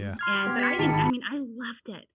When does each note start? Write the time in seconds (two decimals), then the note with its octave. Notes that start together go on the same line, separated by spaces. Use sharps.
0.19 C6 F6 G#6
0.34 G4
0.46 B3
0.60 B6 C#7
0.79 G#1 D#4 F4 G#4 A5
0.94 B5